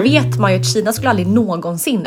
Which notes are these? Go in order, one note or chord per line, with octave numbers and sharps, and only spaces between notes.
B2
G#2